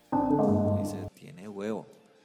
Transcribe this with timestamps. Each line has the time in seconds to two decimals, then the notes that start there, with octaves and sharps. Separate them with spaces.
0.12 G#1 C4 D4
0.30 D3
0.39 G#3 A#3
0.49 G2
0.66 G2